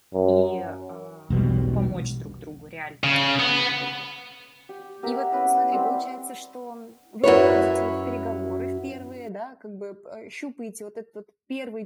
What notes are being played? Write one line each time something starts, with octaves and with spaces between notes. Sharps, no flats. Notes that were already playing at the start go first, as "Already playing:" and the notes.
F#2
E1 B1 B2 G3
C#3
B3
G4
G4 A#4 E5 F#5
B3 C#4 E4 B4
G3 C4 E4
F#2 E4 B4 C#5